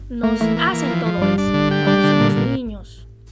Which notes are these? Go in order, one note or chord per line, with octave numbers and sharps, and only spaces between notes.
A3 A#3
E3 A3
A#3
E3
F3
F3
G3 D4
D4
D3
G4
G3 D4
D3
A#2
A#2